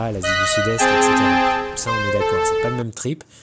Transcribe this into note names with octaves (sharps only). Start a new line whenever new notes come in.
D#5 F#6 B6
C4 G#4 G5 A5
C5
A4